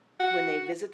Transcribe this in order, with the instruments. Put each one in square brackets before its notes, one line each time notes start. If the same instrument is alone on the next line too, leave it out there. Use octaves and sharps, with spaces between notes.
[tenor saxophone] F#4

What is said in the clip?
when they visit